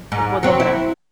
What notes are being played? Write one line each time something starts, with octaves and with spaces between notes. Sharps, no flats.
G#2
F#3 C4
E4